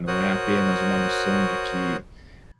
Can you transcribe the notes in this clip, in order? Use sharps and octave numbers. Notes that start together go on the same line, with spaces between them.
F#4 A#4 C5 C#5 D#6 F#6